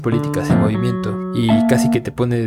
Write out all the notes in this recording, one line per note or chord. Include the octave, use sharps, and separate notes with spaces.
D3
F2 A#2 D3 F#3 A3 A#3
F#3
A#3 C4 E5 A5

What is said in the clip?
políticas en movimiento y casi que te pone